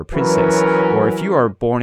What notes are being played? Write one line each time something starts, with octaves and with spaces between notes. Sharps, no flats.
E3 F#3 C#4 A#4 B4